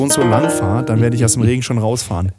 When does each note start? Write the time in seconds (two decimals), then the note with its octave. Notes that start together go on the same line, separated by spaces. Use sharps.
0.10 D#4
0.21 F3
0.32 D4
0.43 D#3